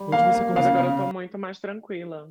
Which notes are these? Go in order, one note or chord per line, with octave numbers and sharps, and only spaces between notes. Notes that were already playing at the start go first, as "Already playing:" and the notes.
Already playing: G3
A#3 F5
A#3
C#3 F5
C#3